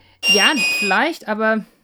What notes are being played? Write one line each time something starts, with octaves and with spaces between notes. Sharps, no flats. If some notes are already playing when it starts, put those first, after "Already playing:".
F7
D#7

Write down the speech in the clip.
Ja, vielleicht, aber